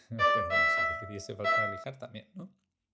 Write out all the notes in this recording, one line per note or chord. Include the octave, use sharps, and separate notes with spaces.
D5
E5
E5